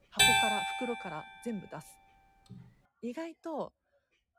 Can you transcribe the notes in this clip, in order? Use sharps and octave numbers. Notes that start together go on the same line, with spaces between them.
G5 A5